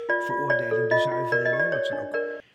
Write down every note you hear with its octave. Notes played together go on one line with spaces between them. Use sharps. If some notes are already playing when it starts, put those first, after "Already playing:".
Already playing: A#4
F4 D5
F4
C#5 D5
A4
F4 D#5
F4
A#4 D5
D#5
G4
D5
C#5
D4
A#4 D5